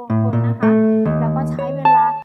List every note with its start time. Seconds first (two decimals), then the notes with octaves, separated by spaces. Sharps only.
0.10 A2
0.33 A#2
0.63 A3
1.05 D#2
1.59 C#5
1.85 A5